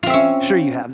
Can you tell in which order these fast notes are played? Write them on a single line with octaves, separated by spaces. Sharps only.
F4 C4 E5 C#4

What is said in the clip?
Sure, you have.